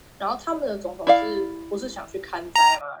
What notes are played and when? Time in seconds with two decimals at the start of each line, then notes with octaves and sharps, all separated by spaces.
1.07 E4 D5 F5
2.56 A#5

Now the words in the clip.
然后他们的总统是不是想去看灾嘛？